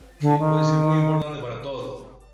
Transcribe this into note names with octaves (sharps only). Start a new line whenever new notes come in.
D3
D#3